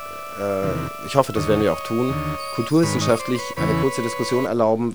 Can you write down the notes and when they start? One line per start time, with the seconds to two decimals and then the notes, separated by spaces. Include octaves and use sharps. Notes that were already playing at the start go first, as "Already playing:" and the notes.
Already playing: D5 E5
0.62 E2 C3 D#3
1.27 E5
1.35 D#2 D3 C#5 D#5
2.09 D#2 D3
2.83 G#2 D#3 B4 C#5
3.01 C#5 D#5
3.20 C5 D5
3.35 C5
3.38 B4 C#5
3.57 E2 C#3 E3 B4 C#5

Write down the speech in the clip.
äh, ich hoffe, das werden wir auch tun, kulturwissenschaftlich eine kurze Diskussion erlauben.